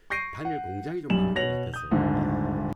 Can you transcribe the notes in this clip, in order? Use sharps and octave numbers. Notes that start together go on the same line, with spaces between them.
C#6 G6 A#6 C7 D7 D#7
F#5
B1 F#2 G3 E7 F#7
B2 C#5 A#6 F7 F#7
D#6 G6
D#1 G#1 G#2 D3